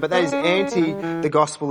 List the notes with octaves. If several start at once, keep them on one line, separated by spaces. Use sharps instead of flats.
B3
C#4
C#4
D#4
C#4
A#3
E3
G3
E3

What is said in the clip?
But that is anti the gospel